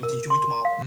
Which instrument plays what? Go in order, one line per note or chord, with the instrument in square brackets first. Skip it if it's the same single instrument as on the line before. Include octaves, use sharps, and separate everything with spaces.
[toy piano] A#4
C6
F5